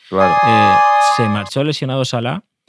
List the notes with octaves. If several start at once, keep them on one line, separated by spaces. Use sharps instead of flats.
D5 G#5 C6 D#6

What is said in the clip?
Claro. Eh, se marchó lesionado Salah,